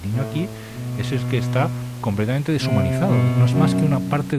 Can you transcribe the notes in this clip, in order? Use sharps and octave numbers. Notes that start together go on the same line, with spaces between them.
A2
B2
C3
B2
F#2